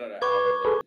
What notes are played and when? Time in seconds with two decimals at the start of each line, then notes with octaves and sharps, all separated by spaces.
0.22 B4 C#6 D6 G#6
0.65 G#4 A4 B4